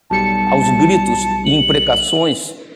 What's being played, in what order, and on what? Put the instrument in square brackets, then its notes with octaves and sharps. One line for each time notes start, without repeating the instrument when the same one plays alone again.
[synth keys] B1 G3 C#7 [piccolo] A5
[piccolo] F#7